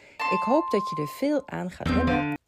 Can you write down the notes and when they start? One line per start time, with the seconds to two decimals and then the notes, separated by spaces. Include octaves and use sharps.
0.19 A5 C6
1.86 E2 C4 G6
2.07 D3 F5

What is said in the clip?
Ik hoop dat je er veel aan gaat hebben